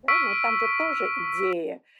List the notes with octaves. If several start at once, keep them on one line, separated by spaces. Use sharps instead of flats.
C#6 E6 F6 B6 D7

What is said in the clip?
Да? Но там же тоже идея